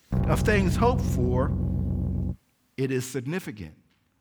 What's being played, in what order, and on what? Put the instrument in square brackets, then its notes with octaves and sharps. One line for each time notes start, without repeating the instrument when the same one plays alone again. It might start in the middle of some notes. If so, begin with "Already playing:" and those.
[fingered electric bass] F1 B1